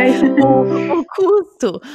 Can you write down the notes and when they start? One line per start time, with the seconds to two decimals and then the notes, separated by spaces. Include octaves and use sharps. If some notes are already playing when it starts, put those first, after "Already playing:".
Already playing: G3 G5
0.08 E4
0.24 C4
0.39 C3
0.54 G3
0.70 E4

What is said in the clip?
é o, o, custo.